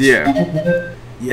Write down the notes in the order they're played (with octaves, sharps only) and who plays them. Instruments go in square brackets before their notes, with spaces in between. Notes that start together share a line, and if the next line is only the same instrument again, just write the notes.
[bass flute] C#4 [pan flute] F5
[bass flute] F3 [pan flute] D#5
[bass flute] D#3
[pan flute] D#5
[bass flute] F3 [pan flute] C5